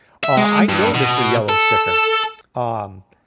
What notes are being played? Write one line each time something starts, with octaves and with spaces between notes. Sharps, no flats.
E5
G#3
G2
B2
A4